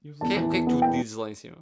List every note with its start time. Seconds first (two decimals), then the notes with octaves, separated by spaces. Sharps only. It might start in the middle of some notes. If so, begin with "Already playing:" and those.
0.21 E2 A5
0.36 E3
0.52 E2
0.67 B3
0.82 G5